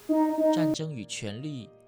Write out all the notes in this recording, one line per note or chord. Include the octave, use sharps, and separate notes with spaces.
D#4
D#4